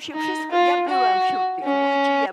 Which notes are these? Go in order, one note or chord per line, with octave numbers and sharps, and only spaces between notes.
D#4
F4
F#4
C#4